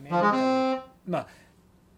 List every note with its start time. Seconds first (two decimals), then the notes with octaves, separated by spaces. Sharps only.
0.11 F3
0.22 G#3
0.32 C4